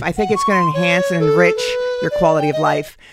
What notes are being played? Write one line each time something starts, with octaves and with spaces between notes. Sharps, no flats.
F#5
C#6
C6
C#5
A4
B4
D5
G5
D#5
D#5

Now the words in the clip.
I think it's going to enhance and enrich your quality of life.